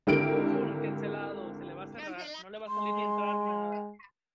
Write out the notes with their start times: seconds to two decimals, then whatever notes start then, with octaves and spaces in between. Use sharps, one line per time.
0.07 G#1 D3 E4 G4 A#4 D7
2.68 G#3 C6